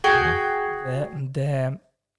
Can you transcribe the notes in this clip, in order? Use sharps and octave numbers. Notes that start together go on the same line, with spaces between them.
F#4 G#4 G5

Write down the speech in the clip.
Uh-huh. De, de